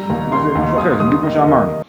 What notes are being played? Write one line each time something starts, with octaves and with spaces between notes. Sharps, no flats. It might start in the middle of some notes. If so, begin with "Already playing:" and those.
Already playing: G3 A#5
D#2
D#3 C6
D#2
C6
G3 D#6
D#2 D#6
D#3 D#5
D#2 A#4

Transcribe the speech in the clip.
מה זה משהו אחר? זה בדיוק מה שאמרנו.